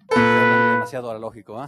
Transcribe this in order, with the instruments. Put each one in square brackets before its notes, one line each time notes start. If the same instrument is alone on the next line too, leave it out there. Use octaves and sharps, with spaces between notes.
[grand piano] A#2 A4 [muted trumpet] B4